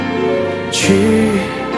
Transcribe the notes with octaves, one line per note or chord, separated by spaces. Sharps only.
A4
F#4
A4
C#5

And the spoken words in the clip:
去